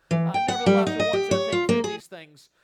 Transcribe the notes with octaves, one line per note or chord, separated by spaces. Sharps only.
E3
G5
F#5
G3
D#4
D#5
G4
C#5
F4
A#3
G#4